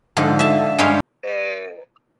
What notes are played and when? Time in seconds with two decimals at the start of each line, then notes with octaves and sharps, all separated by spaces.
0.17 G#2 D3 F3
0.39 E5 A5
0.78 G2 G3 G#3 C#5 F5